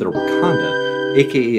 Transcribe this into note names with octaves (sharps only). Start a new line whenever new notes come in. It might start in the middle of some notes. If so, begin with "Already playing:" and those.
C#3 D#4 G4 B4 G6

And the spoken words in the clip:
their Wakanda, aka